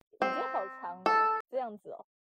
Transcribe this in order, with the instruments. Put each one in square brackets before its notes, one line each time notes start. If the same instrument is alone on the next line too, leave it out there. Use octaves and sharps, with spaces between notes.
[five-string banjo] C4
A4